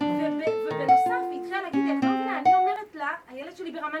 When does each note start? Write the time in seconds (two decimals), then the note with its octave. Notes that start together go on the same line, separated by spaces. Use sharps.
0.01 D4
0.47 A4
0.71 D#3
0.88 F#5
1.06 F4
1.73 C#4
2.02 C4
2.45 F#5